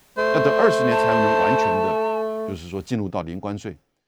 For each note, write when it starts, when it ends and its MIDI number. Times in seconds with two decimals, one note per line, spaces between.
0.18 2.49 57
0.18 1.93 72
0.91 2.20 81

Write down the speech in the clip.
要等二十年才能完全的，就是说进入到零关税。